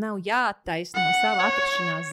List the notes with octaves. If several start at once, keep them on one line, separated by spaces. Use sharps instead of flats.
F#5
C#5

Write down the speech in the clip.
nav jāattaisno sava atrašanās